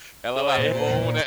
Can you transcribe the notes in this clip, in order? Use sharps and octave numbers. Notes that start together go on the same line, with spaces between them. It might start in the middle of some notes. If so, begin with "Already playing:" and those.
A#2 C5